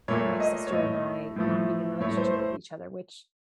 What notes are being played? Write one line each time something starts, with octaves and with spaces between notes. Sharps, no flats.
A#2 A3 C#5
D#5
C#5
A2 A3 D#5
A2 F3 A3
A2 A3 C#5
C5
C5